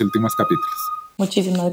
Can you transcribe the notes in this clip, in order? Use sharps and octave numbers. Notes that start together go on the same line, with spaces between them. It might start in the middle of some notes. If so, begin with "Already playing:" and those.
D#6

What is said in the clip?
últimos capítulos. Muchísimas